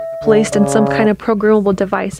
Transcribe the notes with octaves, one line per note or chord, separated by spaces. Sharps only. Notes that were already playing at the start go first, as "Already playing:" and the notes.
Already playing: E5
D3
C#3 D5